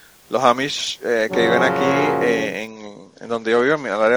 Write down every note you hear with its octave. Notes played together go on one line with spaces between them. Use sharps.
F#2 A#2 C#3 F3 F#3 C#4